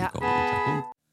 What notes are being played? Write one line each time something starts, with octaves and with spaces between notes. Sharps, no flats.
B3 G#4 A5 B5